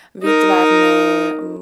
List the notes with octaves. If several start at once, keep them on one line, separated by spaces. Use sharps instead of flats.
D#4 A#4